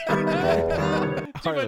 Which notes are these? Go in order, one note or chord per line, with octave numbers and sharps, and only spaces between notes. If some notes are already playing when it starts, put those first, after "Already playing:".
Already playing: E5
D#3 G3 B3
E2
D#3 G3 B3
C#5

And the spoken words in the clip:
Harlan.